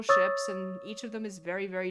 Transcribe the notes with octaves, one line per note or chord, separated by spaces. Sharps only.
C#5 C#6 D#6 E6 A6